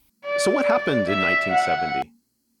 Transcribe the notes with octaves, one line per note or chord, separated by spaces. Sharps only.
D5
D5
E5
F#5